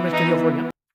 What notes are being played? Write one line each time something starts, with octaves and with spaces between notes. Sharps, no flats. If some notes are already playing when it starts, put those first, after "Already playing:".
Already playing: E3 B3
D#4